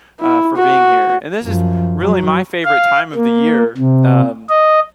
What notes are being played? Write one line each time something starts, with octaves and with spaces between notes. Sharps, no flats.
E4
F#4
F#2 F3
F#3
F5
A#3
C3
D#5